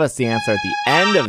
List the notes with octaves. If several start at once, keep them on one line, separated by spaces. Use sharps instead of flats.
G#5
A#5 D6 E6 G6 A#6